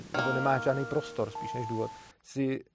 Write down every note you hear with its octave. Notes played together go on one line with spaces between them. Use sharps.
D#3 A#3 F6
A5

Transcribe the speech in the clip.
nebo nemá žádný prostor spíš než důvod, si